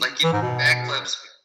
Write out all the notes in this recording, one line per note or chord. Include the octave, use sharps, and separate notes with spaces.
E3
G#2
B2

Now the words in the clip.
Like you Oh, backflips